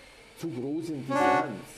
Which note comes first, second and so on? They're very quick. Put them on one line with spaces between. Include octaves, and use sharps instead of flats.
C#4 D4 F#4